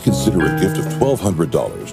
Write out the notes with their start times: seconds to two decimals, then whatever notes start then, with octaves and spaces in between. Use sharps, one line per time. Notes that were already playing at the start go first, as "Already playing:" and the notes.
0.06 C2 C#4
0.40 D#3 G5 F6 G6 G#6